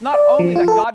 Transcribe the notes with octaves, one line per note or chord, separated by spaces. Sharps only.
D5
F3
F4
A4